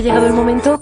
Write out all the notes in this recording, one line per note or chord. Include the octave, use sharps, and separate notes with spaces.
E2 E4 A4